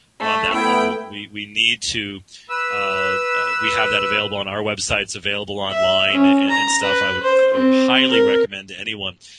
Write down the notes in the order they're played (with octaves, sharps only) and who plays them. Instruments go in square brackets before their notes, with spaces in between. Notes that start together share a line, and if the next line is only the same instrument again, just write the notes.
[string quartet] A3
[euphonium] A3 [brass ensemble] B3 E4 [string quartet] G5
[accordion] B4 E6
[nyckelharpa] E5
C#4
A#5
B4
C5
C4
A#4